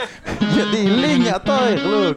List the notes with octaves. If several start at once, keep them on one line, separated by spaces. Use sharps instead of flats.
G#3
G3
F3
F3
F3
G#3
A#3
G#3
C#4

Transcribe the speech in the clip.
Il y a des lignes à terre, là.